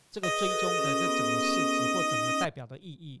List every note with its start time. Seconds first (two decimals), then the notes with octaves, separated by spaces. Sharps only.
0.23 G#4 B4 D#5
0.50 F#4 A4
0.78 C#4
1.04 B3
1.45 C#4
1.86 D#4
2.26 C#4